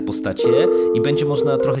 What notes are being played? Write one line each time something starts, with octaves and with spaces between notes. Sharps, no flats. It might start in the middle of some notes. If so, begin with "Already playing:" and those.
Already playing: C4 D#4 A4
A#4
C4 F4 A4
C4 G4 A#4
C5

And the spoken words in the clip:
postacie i będzie można trochę